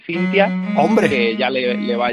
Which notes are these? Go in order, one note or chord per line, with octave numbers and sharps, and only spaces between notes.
F#3
G#3
G#3